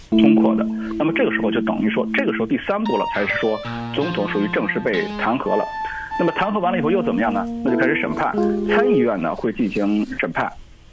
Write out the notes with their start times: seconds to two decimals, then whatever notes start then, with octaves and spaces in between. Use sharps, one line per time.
0.12 A3 E4
2.86 A#5
3.15 G2
3.30 D5
3.65 A#2
4.02 F3
4.94 G#3
5.47 A5
6.11 A5
6.62 A#3
7.67 B3 E4 A4
8.34 G#3 F4 G4
8.66 G#4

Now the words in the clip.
通过的。那么这个时候就等于说，这个时候第三步了，才是说总统属于正式被弹劾了。那么弹劾完了以后又怎么样呢？那就开始审判，参议院呢会进行审判，